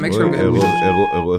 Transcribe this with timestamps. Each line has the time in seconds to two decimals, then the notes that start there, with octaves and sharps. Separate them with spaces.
0.22 F3 D#4 F4
0.61 G#5